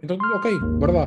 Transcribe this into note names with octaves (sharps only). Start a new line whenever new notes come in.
C6 F6
G#1 D#2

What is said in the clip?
Então, ok, bora lá.